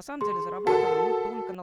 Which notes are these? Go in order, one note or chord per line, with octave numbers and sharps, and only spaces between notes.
G#4 C6
F#4 A4 A#4 F#5